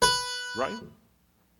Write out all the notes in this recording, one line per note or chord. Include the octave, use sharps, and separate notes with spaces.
B4